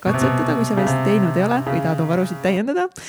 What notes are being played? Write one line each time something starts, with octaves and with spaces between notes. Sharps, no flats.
B2
C3
B2
C#3
C3
C#3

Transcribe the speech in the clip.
katsetada, kui sa veel seda teinud ei ole või tahad oma varusid täiendada,